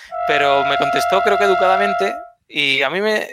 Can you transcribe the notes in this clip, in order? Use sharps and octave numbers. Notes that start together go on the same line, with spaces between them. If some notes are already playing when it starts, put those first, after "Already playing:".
E5 F5